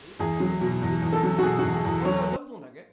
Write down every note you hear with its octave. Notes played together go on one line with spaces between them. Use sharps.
E2 G#4
F#3
B2
E2
E2
A4
F#3
F#4
B2 G#4
F#4
E2
G#4
E2
F#3 C#5